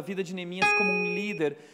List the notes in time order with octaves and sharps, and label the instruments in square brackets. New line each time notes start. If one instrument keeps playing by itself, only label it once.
[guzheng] G#4 [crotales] D#7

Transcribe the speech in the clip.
a vida de Neemias como um líder,